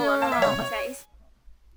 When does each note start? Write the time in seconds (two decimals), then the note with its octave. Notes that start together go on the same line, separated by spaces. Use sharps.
0.22 A5
0.32 E5
0.42 C#5